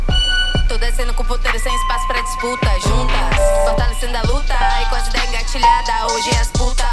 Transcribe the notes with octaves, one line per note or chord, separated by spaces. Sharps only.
F#6
C6
C3 A3
G3 A3
G5
A#5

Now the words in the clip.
Tô descendo com puteiro sem espaço pra disputa. Juntas, fortalecendo a luta. E com as ideias engatilhadas, hoje as putas.